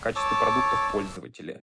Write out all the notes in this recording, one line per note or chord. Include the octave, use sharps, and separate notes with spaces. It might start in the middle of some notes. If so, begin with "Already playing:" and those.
C#5 A5 D6 E6